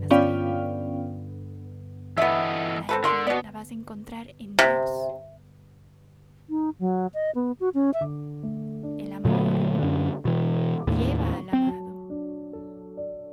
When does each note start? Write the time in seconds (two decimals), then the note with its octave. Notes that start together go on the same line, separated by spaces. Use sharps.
0.10 B3 C#4 F4 D5 F5 G5
2.18 E3 B3 A4 D#5 E5
2.89 C4 A4 B4
3.04 D3 A#4 C6
3.27 B2 B3 D5
4.59 C3
6.50 D#4
6.79 F#3
7.14 D#5
7.35 B3
7.60 F#4
7.74 C#4
7.94 E5
9.25 A#2 D3 F#3 A3
9.79 F#2 D3
10.25 B2 E3
10.87 D#2 A2
11.53 C4